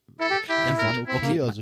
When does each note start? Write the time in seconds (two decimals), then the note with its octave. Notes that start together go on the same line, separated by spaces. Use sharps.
0.20 E4 A4
0.30 G4
0.49 E4 G4
0.78 A#4
1.07 C4 E4
1.22 A#3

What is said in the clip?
Oh, die waren okay, also